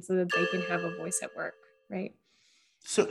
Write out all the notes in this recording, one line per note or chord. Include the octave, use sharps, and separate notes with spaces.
A4 C5 D6 G#6 A6 F7